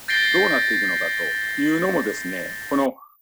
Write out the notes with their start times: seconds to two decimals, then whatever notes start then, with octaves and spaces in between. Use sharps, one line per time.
0.08 G6 A6 A#6 C7 D7 G7